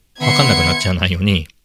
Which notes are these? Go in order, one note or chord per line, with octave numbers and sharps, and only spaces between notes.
D3 B3 E5 C6 G#6 C#7